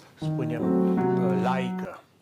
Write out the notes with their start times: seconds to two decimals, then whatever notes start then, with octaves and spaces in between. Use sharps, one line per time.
0.22 D#3
0.59 F#3 A3 C4 F#4
0.97 C3 F#3